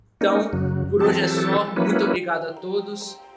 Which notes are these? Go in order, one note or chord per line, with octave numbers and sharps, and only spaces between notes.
A#3 C#4 D#4
F#2 C#3 F#3
E3 F#3 C4 G4 A4 A5
F#3 A#3 C#4 E4 B4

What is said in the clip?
Então, por hoje é só. Muito obrigado a todos